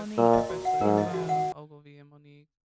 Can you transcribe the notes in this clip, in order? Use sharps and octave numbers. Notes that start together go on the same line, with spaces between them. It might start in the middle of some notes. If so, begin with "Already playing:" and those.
A#2 A#4
D#5
F#4
F#5
G#2 A#4
D#5
F#4
F#5